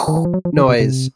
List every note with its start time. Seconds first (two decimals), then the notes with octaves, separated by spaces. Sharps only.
0.08 D#3
0.16 E3
0.25 F3
0.34 F#3
0.45 F3
0.57 E3
0.69 C3
0.80 C3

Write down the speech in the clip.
noise